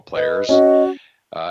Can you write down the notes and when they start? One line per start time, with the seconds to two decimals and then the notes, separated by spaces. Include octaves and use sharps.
0.15 B4 D#5
0.49 C#4 F#4 D#5